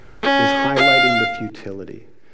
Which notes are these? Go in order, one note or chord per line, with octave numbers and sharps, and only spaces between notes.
C#4
F5